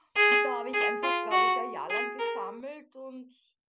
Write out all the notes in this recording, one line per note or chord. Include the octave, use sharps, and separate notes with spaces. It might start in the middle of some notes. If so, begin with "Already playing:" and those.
G#4
G#4
F4
F#4
G#4
A#4